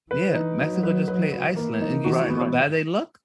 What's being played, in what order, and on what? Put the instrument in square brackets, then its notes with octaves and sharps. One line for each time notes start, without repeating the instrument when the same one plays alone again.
[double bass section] E3 [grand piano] B4
[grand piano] D#4
[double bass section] F#3 [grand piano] D#4
[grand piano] B4
B4
B4
[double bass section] E3 [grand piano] A#3
[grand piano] D#4
[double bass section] E3 [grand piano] F#4
[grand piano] B3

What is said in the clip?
Yeah, Mexico just played Iceland, and you Right, see how right. bad they look.